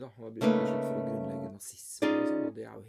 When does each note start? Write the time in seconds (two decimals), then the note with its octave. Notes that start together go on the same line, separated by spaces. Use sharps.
0.41 C#3 A3 A#3 D#4 B4
2.02 C#4 D#4 F4 G#4 D5